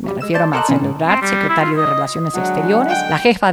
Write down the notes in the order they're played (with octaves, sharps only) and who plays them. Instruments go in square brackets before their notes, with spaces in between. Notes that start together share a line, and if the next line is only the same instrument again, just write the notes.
[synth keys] F#3 G3
G#3 E6 E7
C5 D5 A5
A4 A#4 C5 D5 D#5 F#6
B2 D3 E3 C#4
G#2 D#3
[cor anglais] C4
G3
E4
F4
D#5
[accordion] D3 G#3 F#5 [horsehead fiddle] F#3
[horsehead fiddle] G5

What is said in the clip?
Me refiero a Marcelo Ebrard, secretario de Relaciones Exteriores, la jefa